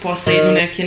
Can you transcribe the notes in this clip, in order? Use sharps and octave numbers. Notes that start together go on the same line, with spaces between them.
D#3